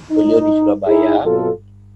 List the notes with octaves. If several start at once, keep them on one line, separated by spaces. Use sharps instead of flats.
D#4
D#4 E4 G#4
B2 F#3 C4 F4 A4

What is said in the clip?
beliau di Surabaya